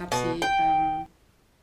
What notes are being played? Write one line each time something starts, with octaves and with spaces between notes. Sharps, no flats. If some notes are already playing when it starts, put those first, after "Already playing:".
B2
G5